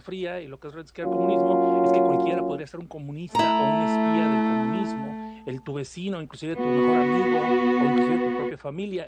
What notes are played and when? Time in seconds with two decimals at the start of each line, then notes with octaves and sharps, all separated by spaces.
1.05 F#3 A#3 C#4 F4
3.35 A3 E4 A#5
6.56 B3 F#4